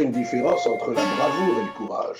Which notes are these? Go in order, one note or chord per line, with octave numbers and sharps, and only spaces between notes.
F5
B3 C#4 D4 C#5 A5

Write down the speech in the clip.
une différence entre la bravoure et le courage.